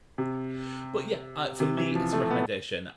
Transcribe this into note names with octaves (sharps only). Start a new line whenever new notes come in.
C3
C3
E3
F3
A3
B3